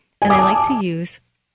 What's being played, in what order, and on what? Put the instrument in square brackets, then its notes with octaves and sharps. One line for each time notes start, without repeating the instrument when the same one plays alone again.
[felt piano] G#5
D6
A5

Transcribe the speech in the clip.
And I like to use